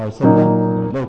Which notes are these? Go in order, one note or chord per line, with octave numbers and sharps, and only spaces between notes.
A#2 F#3 A#3 D#4